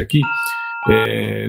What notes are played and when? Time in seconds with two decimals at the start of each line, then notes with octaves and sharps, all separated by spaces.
0.11 F7
0.22 A#5 F6 E7
0.83 G#5 C#6 F6